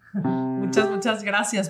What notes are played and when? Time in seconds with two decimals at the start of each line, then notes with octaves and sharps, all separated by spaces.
0.24 C3
0.77 G4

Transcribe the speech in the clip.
muchas, muchas gracias.